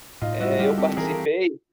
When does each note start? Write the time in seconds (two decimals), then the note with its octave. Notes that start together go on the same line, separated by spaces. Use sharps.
0.22 A2 D#4 F4
0.40 G3 E4 F#4
0.59 G3 F4 G4
0.78 C4 G4 A4
0.97 E3 G#4 A#4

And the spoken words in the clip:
é, eu participei